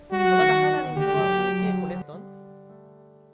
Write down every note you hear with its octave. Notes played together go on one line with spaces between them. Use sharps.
G3 F#4
F#3
D#3
D3 G4
F#3